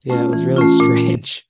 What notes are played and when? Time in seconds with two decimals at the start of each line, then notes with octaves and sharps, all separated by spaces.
0.10 A3 C#4 F4
0.33 E3
0.56 A3 C#4 F4
0.80 A#2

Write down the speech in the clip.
Yeah, it was really strange.